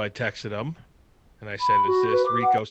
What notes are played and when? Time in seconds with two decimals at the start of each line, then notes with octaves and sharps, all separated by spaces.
1.60 B5
1.87 F#4
2.12 B4
2.26 D6
2.42 F#5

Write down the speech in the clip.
I texted them and I said, Is this Rico's